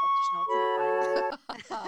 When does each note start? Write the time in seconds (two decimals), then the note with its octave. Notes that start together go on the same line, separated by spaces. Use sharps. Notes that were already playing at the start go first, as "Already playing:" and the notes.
Already playing: C#6
0.47 F#4 A4 C#5 B5
0.78 A5
1.09 A5